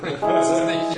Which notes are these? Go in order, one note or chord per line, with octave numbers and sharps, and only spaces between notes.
G#3 E4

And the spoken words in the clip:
Das ist nicht